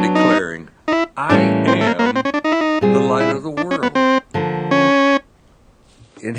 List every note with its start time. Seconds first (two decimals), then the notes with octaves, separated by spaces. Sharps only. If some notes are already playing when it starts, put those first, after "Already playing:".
Already playing: F#3 B3 D4
0.15 D#4
0.88 D#4
0.92 E4
1.29 A2 E3 G3 A#3 C#4 D4
1.68 C4
1.81 A3
1.87 A#3
1.99 A#3
2.06 B3
2.16 C4
2.25 C#4
2.34 D4
2.44 D#4
2.52 E4
2.61 D#4
2.81 A#2 G3 C4 F4 G#4
3.20 E4
3.57 D4
3.71 C#4
3.83 B3
3.95 C4
4.34 D3 F3 A#3
4.71 C#4